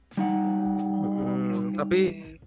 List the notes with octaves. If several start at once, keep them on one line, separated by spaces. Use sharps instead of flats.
G3 D#4 F#5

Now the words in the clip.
Oh, Mm-mm. oke, oke, Tapi-.